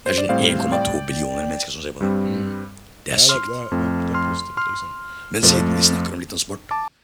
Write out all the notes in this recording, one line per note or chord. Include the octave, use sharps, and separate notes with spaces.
C5
D5
A2 G3 C4 C5 F5
D5 G5
G2 G3 C4
C6 F6
F2 F3 A3 C4
C6 F6
C6 F6
F2 F3 A3
A5 D6